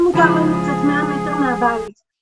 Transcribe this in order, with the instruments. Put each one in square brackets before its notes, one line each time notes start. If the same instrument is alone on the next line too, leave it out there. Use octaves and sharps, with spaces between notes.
[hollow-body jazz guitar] C#2 E4 B5 [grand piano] F3 [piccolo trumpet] G#4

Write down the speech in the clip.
מותר לנו לצאת 100 מטר מהבית.